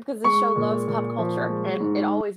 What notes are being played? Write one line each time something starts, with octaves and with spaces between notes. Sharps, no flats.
G#3 C#6
A#2
A#2
F3
G#3
G#2